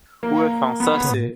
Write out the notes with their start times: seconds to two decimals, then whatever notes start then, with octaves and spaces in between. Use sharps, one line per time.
0.23 A#3
0.80 B3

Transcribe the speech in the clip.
Ouais, enfin ça c'est.